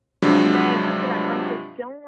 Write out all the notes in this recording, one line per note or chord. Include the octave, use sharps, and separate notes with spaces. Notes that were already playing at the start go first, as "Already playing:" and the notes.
G2 C3 F3 F#3 G#3 D4